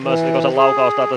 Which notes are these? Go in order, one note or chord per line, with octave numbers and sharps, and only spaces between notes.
E3
G#4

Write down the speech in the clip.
myös Nikosen laukausta, että